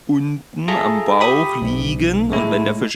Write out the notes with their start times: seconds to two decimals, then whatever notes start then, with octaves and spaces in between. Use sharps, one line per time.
0.68 F4 G#4 A4 E5 A#5
1.20 G4 B5 D#6
1.62 B1
2.32 A2 G#3 E4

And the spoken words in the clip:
unten am Bauch liegen und wenn der Fisch